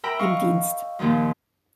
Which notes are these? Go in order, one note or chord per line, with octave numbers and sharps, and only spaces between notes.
A#4 E5 G5 A#5 B5
D#5 F5 C#6
D#2 A#2 D#3 F3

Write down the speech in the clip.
im Dienst.